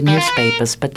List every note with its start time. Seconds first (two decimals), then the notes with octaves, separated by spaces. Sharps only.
0.08 G3
0.18 F4
0.28 B4
0.38 A#4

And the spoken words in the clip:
newspapers, but